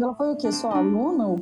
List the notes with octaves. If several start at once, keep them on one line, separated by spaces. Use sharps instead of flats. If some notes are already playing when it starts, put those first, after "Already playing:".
Already playing: A3
D4
C4
D4 D#4